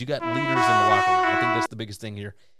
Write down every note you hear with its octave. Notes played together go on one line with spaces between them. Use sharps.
E4
F#4
F#4
E4